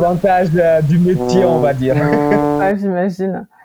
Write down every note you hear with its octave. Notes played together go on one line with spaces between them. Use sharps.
B2
D3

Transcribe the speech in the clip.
Avantage euh, du métier, on va dire. Ouais, j'imagine.